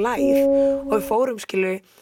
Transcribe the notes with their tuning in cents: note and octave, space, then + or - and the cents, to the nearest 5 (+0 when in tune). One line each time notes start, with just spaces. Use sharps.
C#4 -10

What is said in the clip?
live og við fórum skilu